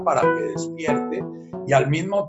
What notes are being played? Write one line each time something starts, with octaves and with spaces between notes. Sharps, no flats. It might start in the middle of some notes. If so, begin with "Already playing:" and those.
Already playing: F#3
E3 B4
E3
B3 A4
E3
F#3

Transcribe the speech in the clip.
para que despierte y al mismo